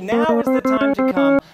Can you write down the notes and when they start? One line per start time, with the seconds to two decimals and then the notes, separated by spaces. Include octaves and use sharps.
0.12 A#3
0.29 A#3
0.47 C4
0.65 C4
0.81 C#4
0.99 C4
1.17 C#4